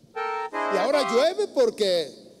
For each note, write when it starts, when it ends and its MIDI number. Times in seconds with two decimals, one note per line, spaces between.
0.16 0.46 69
0.16 0.46 70
0.16 0.46 79
0.16 0.46 81
0.53 0.85 62
0.53 0.85 64
0.53 0.85 68
0.53 0.85 72
0.53 0.85 75
0.93 1.22 67
0.93 1.22 76
0.93 1.22 77
0.93 1.22 84
0.93 1.22 85
0.93 1.22 87